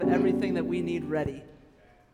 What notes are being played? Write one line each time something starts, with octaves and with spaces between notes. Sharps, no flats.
E2 C#3 G3 C#4 F#4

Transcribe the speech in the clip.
everything that we need ready.